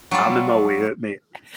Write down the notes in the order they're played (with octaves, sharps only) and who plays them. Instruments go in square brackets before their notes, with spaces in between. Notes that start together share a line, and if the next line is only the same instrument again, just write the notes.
[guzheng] F#3 G3 F4 D5